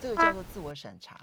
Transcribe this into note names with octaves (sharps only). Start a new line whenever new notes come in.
E4